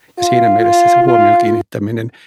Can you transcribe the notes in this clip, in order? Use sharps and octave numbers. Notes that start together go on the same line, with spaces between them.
F4
F4
F4